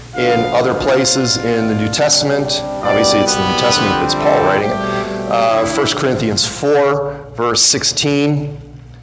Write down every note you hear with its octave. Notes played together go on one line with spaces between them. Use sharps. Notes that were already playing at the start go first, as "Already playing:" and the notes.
D2 D3 F3 B3 F4 F5
F4 F5
B2 B3 D4
C3 G3 D4
C2 B2 G3 B3 D4 D5
B3 B4
F2 D3 G3 C4
A3 A4
B2 G3 A3 C4 G4
G3 G4
F2 D3 G3 D4 E4
F4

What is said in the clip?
in other places in the New Testament. Obviously, it's the New Testament if it's Paul writing it. Uh, 1 Corinthians 4, verse 16.